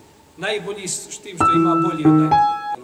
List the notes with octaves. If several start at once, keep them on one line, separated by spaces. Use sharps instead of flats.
E6
E3
D#3
G#5